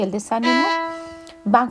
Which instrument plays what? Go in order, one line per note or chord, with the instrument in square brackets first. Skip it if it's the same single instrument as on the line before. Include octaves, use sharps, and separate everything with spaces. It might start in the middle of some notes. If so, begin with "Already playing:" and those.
[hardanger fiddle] E4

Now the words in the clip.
el desánimo van